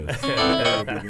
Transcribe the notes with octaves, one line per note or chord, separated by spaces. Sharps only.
C#4
B3 C4 E4 A4 D5
E4
C#5 D#5 E5 G5 B5 C#6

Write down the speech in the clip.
Yes. Very obedient.